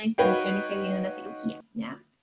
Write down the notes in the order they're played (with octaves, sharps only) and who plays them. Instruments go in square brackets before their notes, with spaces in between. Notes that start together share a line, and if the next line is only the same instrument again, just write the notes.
[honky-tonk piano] D#4 F#4 B4 C#5 F5 G5